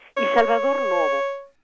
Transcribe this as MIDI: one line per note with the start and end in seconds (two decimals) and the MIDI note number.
0.17 1.46 73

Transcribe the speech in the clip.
Y Salvador Novo,